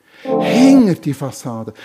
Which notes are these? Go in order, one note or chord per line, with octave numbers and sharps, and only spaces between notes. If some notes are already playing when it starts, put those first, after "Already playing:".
D3 F3 A3 C4